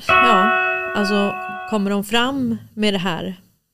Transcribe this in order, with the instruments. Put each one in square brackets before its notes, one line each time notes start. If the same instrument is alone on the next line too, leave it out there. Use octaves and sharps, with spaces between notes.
[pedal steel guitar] F#4 E5